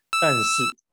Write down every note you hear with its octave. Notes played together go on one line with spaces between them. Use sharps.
E6